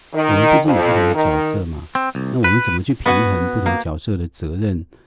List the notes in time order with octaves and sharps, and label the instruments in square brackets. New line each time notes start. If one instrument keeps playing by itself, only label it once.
[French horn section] D#3
F2
D#3
[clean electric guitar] C4
C2
B4
[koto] B3 F#4 F#5 G#5
A#3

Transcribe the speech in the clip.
我们毕竟有不同的角色嘛，那我们怎么去平衡不同角色的责任？